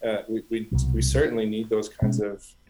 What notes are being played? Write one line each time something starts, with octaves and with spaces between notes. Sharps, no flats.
C2 B2 F#3
B2 G#3 C#4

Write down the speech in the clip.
Uh, we, we, we certainly need those kinds of